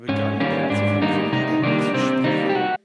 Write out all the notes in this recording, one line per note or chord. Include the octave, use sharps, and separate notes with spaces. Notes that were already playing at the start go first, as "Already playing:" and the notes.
G#2 C#4
D#3 G3 A#3 C#4
G#2 D4
D#3 G3 A#3 D#4
C3 D#4
D#3 G3 A#3 D4
C3 C4
D#3 G3 A#3 D#4
G4
F#4